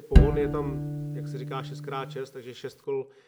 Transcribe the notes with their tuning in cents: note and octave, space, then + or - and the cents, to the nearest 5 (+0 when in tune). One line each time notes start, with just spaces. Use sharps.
D3 +0 E4 +0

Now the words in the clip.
pohon je tam, jak se říká, 6x6, takže 6 kol